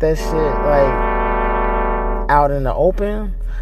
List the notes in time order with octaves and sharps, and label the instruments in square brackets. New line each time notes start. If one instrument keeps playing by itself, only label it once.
[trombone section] B2 G3 A3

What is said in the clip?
that shit like out in the open.